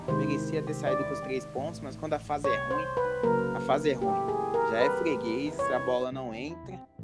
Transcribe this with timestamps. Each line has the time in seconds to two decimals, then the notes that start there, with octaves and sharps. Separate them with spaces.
0.08 C3 D#3 G#3 C5
0.87 D5
2.44 C#5
2.71 C5
2.97 B4
3.23 C#3 F#3 A#3 A#4
4.02 G4
4.28 G#4
4.54 A#4
4.80 B4
5.59 C#5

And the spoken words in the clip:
merecia ter saído com os três pontos, mas quando a fase é ruim, a fase é ruim. Já é freguês, a bola não entra.